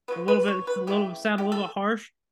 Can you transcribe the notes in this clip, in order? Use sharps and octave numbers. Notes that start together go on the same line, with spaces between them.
D3 F#3 B3 B4
B4
C#5
B4
C#3 E3 A3 G4
G4
A4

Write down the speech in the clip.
A little bit, it's a little sound a little bit harsh.